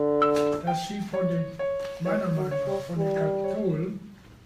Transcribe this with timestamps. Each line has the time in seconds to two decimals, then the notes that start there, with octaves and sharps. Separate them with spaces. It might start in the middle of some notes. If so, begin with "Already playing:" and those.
Already playing: D3
0.22 E6
0.67 G5
1.14 C#5
1.59 C#5
2.05 E3 C#5
2.37 F#3
2.51 C#5
2.67 G3
2.98 G3
3.44 C#5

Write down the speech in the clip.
dass Sie von den, meiner Meinung nach, von den Katholen